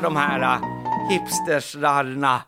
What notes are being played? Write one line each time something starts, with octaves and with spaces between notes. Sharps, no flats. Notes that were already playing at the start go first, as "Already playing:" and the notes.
Already playing: F#3
C6
B1
B5
B2 A#5
A5
A#5
B1 A5
G#5
F#3 A5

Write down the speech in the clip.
de här uh, hipstersrarna,